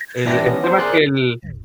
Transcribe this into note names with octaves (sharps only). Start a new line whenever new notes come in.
G#1 E3 D4 E4 G4 A#6
B3 C#4
C5
G#4 A#4 D5 C6 F#6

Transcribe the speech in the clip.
el, tema es que el,